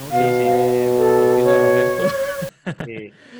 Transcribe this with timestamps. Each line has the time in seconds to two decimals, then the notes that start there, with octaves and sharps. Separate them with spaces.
0.11 B2 F5
0.98 A4
1.44 C#5